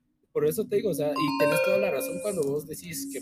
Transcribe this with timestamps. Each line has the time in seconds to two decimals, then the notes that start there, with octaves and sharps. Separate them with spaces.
1.16 C6
1.28 A#5
1.40 D5
1.52 C5
1.64 C5